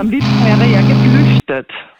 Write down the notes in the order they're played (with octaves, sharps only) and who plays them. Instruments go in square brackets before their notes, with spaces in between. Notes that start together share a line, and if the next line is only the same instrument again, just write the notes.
[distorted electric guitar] C3 G#3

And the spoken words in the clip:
Am liebsten wäre er ja geflüchtet.